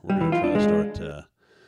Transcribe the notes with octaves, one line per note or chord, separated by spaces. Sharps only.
G3
E3
F4
D4
G#3